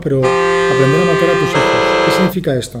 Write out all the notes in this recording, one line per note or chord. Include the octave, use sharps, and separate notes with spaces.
F3 G4
E3 F#3 G3 G#4 A4 C5